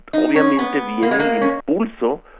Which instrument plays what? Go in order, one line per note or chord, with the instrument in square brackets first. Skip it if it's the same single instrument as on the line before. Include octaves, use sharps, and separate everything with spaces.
[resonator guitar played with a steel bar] D#4
C#4
B3
A#3
G#3
A#3
C#4